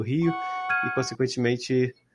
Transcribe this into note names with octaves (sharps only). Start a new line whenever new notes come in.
F#5 C#6
F6 G#6 D#7